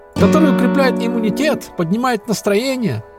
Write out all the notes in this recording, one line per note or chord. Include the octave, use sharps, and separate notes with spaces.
F#3 A#3 D4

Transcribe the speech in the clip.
который укрепляет иммунитет, поднимает настроение.